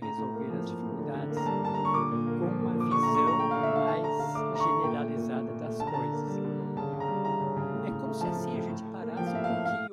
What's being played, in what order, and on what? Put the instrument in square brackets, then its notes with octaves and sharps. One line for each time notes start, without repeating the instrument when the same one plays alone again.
[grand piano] A2 A#5
A2
A#3
F3
A2
A2
D3
D3
A#3
A#5
G3 A5
D3 A5
D3 A#5
C#6
A#2 D6
A#2
A#3
F3
A#2
A#2
D6
D3 C#6
A3 A#5
C#6
D3 A#5
A3 G5
D3 F5
E5
A3 F5
D3 A5
A3 A#5
D3 F5
A3 D6
D3 A#5
C#6
A3
A#2 G5
A3
A#2
A3
A#2
A3
D3 A5
A#5
D3 A5
A#3
G3
D3
D3
C#3 A5
C#3
A#5
G3
E3 A#5
C#3
C#3
A2
A2
A3
F3 A5
A2
A2
A2
A2
A#3
F3 G5
F5
A2 E5
F5
A2
A2 F5